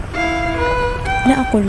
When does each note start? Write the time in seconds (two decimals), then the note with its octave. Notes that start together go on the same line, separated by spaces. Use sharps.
0.14 E4 F5
0.57 B4
1.06 G5